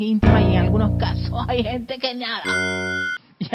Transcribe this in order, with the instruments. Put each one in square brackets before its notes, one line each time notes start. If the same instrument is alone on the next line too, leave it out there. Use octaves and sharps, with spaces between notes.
[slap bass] A#1 F2
[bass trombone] F#2 [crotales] F6 F#6 C7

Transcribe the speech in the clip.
íntimas y en algunos casos hay gente que nada y